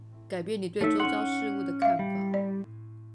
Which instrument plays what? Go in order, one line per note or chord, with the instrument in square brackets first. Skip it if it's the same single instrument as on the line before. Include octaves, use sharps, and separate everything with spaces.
[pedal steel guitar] A3 E5 [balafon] D#4 A4 C#5
[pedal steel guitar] C#4 F#5 [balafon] C6
[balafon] E5 F5
[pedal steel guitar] G3
[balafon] D5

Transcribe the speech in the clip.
改变你对周遭事物的看法。